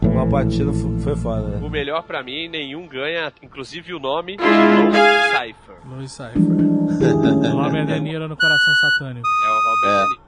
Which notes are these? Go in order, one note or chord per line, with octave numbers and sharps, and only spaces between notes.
A#1 A2 E3
G#3 D4 E4 F4
G#4 F5 G#5
E3 F3 G3 G#3 D4
D4
D#3 E4 G4 G#4
A3 C#4 F4
F#6
D#6